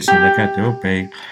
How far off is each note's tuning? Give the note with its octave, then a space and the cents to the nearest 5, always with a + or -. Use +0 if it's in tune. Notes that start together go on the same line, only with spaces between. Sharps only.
G4 +5